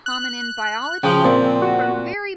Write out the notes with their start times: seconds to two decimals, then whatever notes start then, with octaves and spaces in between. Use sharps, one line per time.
0.06 F#6
1.03 C#3 F3 G5
1.25 A#2 C4
1.62 F#4